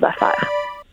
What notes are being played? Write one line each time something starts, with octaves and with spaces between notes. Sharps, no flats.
D5 B5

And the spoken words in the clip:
d'affaires.